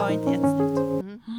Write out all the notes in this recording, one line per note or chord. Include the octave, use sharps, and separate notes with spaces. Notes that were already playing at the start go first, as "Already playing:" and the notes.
Already playing: A#2 F3 A#4 C5
D#4
C#4
G2 D#3 C#4
G#4
C5